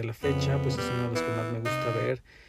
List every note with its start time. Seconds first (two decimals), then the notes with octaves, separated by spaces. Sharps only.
0.23 F2 C#3 B3
0.78 G3 B3
1.15 E3
1.65 C3 D#4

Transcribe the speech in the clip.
a la fecha, pues es uno de los que más me gusta ver,